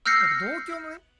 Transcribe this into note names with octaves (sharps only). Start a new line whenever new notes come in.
E6 F6 G6 A#6 C7 C#7